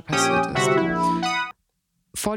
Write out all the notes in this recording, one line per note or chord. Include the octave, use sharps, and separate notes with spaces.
A#1 C#4 G4 G5 D#6
G1 C3 F#4 E5 F#5
A#1 E4
F#5 B5 D#6